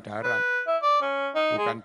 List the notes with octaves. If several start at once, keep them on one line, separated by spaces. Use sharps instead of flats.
B4
E4
D5
C#4
D#4
G#3